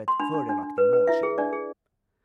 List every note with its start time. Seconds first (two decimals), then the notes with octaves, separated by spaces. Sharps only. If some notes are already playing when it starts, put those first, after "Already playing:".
0.08 C6
0.20 D4 B5
0.34 D4
0.49 D4
0.63 D4
0.78 B4
0.93 B4
1.07 E4 E5
1.23 G#4
1.38 D4 D5
1.53 G#4